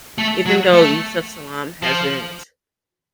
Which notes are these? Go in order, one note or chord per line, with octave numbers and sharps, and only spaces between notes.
A3
F#3
A3
F3